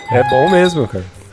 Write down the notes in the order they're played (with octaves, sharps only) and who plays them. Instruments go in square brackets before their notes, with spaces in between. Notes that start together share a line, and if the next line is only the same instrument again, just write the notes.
[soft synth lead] A5
F#5
G#5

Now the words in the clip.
É bom mesmo, cara.